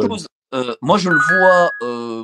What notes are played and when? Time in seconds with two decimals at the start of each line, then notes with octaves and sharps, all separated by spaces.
1.11 F#6
1.20 D#6
1.29 G#6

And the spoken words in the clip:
chose. moi, je le vois,